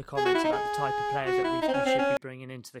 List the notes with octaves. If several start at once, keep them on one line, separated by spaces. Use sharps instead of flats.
G#4
F#4
E4
D#4
G#4
F#4
E4
D#4
C4
C#4
C4
C#4